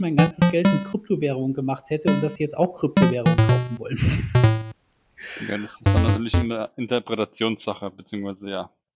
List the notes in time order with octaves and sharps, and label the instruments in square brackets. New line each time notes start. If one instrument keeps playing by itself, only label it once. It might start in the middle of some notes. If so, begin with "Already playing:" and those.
[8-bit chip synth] E3
F3
G3
G3
G3
F3
E3
A2
B2
B2
A2
G2
F2
G2
F2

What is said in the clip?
mein ganzes Geld mit Kryptowährungen gemacht hätte und dass sie jetzt auch Kryptowährungen kaufen wollen. Ja, das ist dann natürlich immer Interpretationssache, beziehungsweise ja.